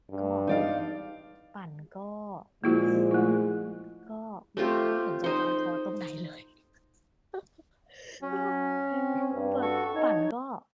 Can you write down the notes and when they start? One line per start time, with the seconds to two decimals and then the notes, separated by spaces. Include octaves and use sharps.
0.10 G2
0.47 D#4 D5 F5
2.64 A#2 F3 G#3 A#3 E4 F#4
3.11 A3 E4
4.57 A3 C4 F4 G4
5.24 D#4 C5
8.22 F#3 C#4
8.92 C4
9.33 G2
9.62 F#4 A4 C#6
9.95 D#4 C#5